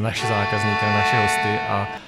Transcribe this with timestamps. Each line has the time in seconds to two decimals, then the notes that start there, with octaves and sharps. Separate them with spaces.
0.18 A3 F#4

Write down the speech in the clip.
naše zákazníky, na naše hosty a